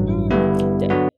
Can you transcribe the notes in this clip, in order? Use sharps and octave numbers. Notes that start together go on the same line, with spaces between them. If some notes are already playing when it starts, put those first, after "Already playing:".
Already playing: A1 G2 F#3
G2 D3 G3 B3 E4
D3 F#3 B3 F#4